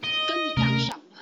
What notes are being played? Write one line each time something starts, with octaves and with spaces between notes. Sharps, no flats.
D#5
C3 A3 C#4 A#4